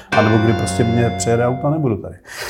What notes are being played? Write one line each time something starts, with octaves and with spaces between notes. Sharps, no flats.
F#2 G3 A#3 F#4 C5 D5 F5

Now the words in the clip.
anebo kdy prostě mě přejede auto a nebudu tady.